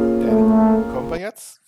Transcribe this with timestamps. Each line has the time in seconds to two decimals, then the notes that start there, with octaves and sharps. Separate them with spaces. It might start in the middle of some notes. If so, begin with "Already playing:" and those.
Already playing: A#3 C#4 F4 G#4
0.28 A3